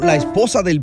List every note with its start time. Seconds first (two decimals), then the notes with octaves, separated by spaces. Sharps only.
0.02 F4
0.10 D4
0.19 E4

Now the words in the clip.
la esposa del